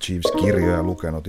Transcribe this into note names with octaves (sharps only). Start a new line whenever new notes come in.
C#5
D#4
C5
G4
D#4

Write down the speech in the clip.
Jeeves-kirjoja lukenut,